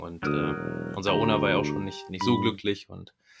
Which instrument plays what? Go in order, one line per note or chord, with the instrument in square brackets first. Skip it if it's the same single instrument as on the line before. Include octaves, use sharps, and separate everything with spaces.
[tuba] D2 [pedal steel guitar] F#3 A#4 D#6
[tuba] E1
[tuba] D2 [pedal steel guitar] G4 A#5
[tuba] G2 [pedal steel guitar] B5